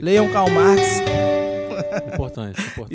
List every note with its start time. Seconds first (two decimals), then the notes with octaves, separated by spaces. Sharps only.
0.17 F#4
0.46 G4
0.77 F#4
1.07 D4